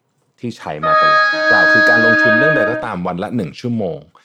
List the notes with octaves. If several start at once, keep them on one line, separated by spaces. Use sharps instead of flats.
C#4 D#5 G#5
D#4